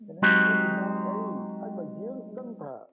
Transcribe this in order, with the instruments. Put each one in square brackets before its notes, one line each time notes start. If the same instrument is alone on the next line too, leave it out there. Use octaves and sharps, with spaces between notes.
[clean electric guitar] F#3 G#3 C4 D#4 F#4 G4